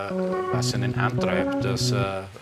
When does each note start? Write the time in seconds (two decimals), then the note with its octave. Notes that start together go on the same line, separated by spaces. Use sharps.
0.10 F#3
0.32 F#4
0.53 B2
0.75 B2
0.96 B2
1.18 F#3
1.39 C#4
1.60 B2
1.81 B2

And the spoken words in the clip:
was einen antreibt, dass, äh,